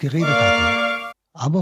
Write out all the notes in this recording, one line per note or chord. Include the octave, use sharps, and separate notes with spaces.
A#3 D5 F5 C#6 D6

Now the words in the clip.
geredet hatte. Aber